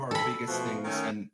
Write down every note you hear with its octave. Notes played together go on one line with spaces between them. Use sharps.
A4 B5
B2 F3 A3
D#3 A3 C#4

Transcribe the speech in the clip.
our biggest things, and